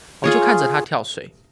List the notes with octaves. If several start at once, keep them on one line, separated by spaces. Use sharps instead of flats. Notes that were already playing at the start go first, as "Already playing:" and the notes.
F4 G#4 C#5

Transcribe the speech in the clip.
我就看着他跳水，